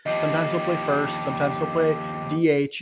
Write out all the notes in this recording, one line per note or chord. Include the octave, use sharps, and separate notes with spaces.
D#2 F3 G4 D#5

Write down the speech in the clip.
Sometimes he'll play first. Sometimes he'll play DH.